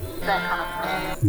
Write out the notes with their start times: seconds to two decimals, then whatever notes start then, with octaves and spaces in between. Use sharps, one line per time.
0.21 F3 A3
0.83 D#3 F#3